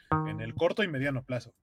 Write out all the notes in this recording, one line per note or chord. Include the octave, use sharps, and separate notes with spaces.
D#3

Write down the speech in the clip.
en el corto y mediano plazo.